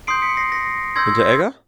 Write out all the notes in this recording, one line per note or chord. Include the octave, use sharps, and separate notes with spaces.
C6 D#6 G6 C7 D7
B6 C#7
A#6 C7
A#6 C7
C6 E6 G6 G#6 A#6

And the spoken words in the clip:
Hinteregger?